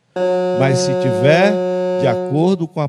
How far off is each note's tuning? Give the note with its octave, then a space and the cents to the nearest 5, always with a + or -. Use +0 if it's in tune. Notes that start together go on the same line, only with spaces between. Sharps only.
F#3 -25